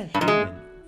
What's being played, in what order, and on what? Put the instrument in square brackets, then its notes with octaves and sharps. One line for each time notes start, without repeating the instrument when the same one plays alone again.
[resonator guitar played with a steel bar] G2
G#2
G#3